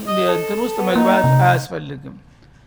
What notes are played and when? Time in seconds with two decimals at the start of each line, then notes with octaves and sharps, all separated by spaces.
0.07 D#5
0.28 A4
0.78 B3
0.95 A#3 D#4
1.24 C3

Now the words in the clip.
እንትን ውስጥ መግባት አያስፈልግም።